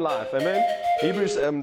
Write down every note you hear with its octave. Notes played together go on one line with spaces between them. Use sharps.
C5
D#5
F5
D#5
F5
A#4
G#4